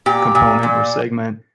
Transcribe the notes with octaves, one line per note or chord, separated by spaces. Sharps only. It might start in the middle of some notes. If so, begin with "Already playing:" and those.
A#2 G4
A#2
A#2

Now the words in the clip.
component or segment,